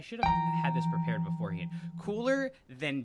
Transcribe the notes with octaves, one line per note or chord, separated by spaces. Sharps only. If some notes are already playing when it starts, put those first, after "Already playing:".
E3 F3 G5 A#5